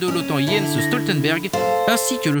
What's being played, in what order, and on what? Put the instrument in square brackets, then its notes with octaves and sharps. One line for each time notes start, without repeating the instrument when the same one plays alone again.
[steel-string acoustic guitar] C#4
D3 E4
[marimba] A#6
[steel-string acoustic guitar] A4 C5 [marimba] F5